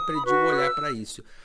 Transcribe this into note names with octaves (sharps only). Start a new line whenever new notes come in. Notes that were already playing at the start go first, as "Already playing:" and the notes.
Already playing: D#6
B5
F#4 B4 C#6
D#6
E6